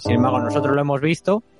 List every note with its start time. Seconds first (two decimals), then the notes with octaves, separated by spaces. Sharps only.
0.05 G#2 D4
0.26 D4
0.46 D4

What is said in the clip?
Sin embargo, nosotros lo hemos visto,